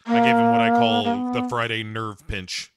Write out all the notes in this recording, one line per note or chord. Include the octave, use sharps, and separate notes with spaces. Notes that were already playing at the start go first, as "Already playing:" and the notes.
A#3
A#3
B3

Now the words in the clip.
I gave him what I call the Friday nerve pinch.